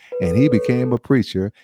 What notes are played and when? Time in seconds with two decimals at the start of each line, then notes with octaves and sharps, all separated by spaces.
0.12 B4
0.23 A4
0.38 B4
0.51 C#5
0.66 A4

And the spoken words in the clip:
and he became a preacher.